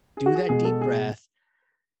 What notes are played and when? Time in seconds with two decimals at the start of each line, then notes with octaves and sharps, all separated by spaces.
0.17 G#4
0.26 F#4
0.35 G#4
0.49 B2 G#3 G#4
0.65 A4
0.81 G#4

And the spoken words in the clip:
do that deep breath,